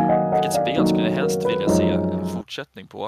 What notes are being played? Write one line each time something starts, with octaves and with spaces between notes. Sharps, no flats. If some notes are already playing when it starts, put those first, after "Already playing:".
Already playing: D#3 F#3 A#3 D#4 F5 G#5
D#5 F#5
D#5 F#5
D5 F5
D#3 F#3 A#3 D#4
A#4
B4
F#2 F3 G#3 D#4